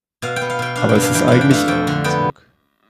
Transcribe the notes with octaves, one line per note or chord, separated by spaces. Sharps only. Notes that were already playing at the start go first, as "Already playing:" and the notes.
B2 F5
G5
B3
F5
B2 G5
D4 F5
G5
G2
F5
E3 G5
D4 F5
G5
A3 F5
F2 G5
D3
B3 G5